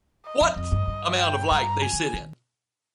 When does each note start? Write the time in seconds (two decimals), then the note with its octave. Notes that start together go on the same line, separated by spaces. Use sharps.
0.25 D#5
0.41 F2
0.56 F2 D#5
0.72 G2
0.87 G2
1.19 G5
1.51 G2 A#5
1.82 G#5
1.93 D#3
2.14 D#3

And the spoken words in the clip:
what amount of light they sit in.